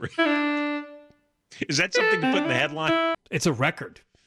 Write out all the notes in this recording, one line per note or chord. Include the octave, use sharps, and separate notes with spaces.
E4
D4
B4
A4
C4
D4
E4
E4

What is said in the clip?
re- Is that something to put in the headline? It's a record.